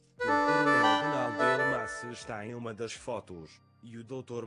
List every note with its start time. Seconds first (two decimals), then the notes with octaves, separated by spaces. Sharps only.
0.20 B4
0.27 D4 A4
0.47 B4
0.65 D4 A4 D5
0.83 G5 B5
1.02 A4
1.39 A4 B4 E5
1.58 A4 D5
1.76 A4